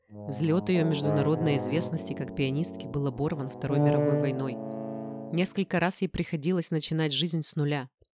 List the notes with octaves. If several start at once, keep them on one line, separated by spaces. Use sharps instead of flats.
G#2
F#2 A2
G#2
G#2 B2
F#2 A2
G#2 B2
B2 D3
A2 C#3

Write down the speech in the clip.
Взлет ее международной известности как пианистки был оборван Второй мировой войной. Несколько раз ей приходилось начинать жизнь с нуля.